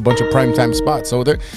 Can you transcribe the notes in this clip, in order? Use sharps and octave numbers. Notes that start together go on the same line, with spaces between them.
D#4 A#4